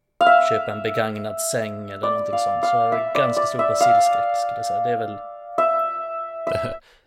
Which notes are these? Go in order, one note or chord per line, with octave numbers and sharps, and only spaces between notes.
F5
E5
D5
F5
F5
E5
D5
D5
E5
F5
E5
E5